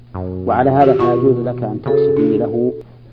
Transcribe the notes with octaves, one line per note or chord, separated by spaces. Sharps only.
F#2
D#3 F#4 G4
B2 F4 C#6
C#3 F#4 G#4 A4
D4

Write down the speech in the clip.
وعلى هذا فيجوز لك أن تكشفي له